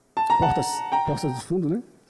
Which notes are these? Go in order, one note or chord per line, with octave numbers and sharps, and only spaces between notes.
A5
A#5
F#5 A5
G5 A#5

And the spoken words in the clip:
Portas, Portas do Fundo, né?